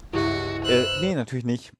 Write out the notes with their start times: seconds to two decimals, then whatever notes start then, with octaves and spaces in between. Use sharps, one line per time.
0.13 C#2 G2 E4 F#4 G4 E5
0.65 B4 C5 E6 F#6